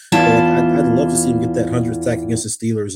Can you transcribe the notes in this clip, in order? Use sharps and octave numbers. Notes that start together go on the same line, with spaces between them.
E2 E4 F4 A5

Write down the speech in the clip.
But like I'd, I'd love to see him get that hundredth sack against the Steelers